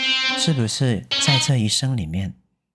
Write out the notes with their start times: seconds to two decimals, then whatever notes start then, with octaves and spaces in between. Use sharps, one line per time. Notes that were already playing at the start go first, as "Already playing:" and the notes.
Already playing: C4
1.12 C#4
1.28 D#4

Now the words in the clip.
是不是在这一生里面，